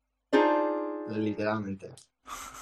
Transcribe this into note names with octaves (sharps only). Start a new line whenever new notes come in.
D4 D#4 F4 G#4 C5 D5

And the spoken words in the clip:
Literalmente.